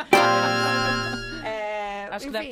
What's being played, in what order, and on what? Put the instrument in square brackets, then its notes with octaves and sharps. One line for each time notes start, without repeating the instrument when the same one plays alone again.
[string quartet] A#2 F6 G#6 [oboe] C4 [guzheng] F4 C5 D5 [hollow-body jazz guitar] G4